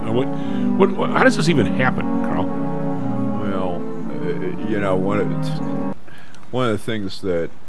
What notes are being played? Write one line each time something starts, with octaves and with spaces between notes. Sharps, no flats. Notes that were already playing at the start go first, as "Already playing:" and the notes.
Already playing: D#3 F#3 A3 C#4
B2 G3 B3
D#3 G#3 B3
C3 E3 G3 A#3 C#4
A#2 F#3 A#3 C#4
D#3 F#3 A3 C#4
B2 G#3 C#4
E3 A3 C4
D3 F3 A#3
D3 F#3 A#3
D#3 G3 C4
D3 G3 A#3 C#4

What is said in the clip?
Or what, what? What? How does this even happen, Karl? Well, uh, you know, one of, one of the things that